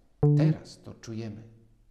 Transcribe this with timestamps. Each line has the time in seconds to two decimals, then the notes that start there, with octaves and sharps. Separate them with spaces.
0.23 D3
0.42 D#3